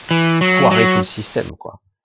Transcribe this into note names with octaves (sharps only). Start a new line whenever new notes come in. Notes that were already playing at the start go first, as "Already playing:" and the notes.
E3
F#3
F#3